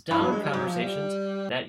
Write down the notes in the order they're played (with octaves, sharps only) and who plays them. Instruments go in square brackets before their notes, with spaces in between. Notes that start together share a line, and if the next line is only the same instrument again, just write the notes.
[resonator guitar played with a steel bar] G2 [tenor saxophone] E3
[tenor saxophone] F#3
G#3
G3
[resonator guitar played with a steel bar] G#2 [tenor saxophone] F#3
[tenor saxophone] F3
G3